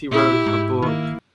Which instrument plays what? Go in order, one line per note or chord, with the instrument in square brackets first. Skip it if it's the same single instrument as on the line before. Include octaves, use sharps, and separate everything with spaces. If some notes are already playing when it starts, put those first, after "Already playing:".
[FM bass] A#2 [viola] E4 G4
[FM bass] G#2
[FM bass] D#3 [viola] A#3 E4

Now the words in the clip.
he wrote a book